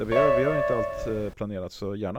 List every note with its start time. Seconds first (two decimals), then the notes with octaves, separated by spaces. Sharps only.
0.12 C#5 D5 E5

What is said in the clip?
Vi har, vi har inte allt eh, planerat så gärna.